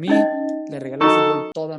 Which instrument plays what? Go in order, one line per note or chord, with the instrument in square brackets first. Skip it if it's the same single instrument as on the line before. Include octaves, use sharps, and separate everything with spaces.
[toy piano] C#4 D#4 D#5
[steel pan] D#4 F#4 [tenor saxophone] A4 [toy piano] C#6